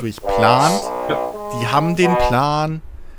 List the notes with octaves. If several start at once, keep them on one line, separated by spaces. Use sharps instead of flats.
G2
B1
G#3
B2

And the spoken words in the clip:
durchplant, Ja. die haben den Plan.